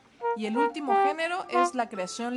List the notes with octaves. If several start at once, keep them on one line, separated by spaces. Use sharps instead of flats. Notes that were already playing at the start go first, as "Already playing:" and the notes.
A#4
A#4
G4
F4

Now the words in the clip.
Y el último género es la creación